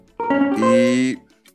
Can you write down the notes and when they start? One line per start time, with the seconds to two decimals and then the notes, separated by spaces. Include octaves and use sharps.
0.20 A#4
0.30 C#4
0.41 C#4
0.52 G4
0.62 C5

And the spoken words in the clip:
Y